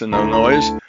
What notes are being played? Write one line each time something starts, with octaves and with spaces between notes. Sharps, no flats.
D2 D3 A3 E4 A#5
A#5
A5